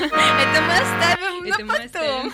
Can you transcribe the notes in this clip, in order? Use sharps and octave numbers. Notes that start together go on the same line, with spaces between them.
G#2 F#3 A#3 D#4 D#5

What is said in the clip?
это мы оставим Это на мы оставим потом.